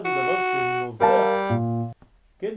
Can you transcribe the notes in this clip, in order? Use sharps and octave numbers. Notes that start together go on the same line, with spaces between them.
F#4
G3 A#4 F5 A5
A#2